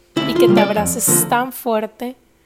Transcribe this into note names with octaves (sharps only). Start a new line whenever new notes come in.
D2 E4
F4
C#3 G3 A#3
D5
F2
D3 F3 A#3